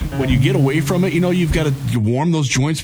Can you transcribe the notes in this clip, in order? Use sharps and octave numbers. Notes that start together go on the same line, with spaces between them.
D#3
C#3
C3
C#3
C#3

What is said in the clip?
When you get away from it, you know you've got to warm those joints.